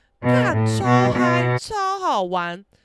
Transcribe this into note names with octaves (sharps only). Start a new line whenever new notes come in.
B2
A2
B2
B2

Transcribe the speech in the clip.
干超嗨，超好玩。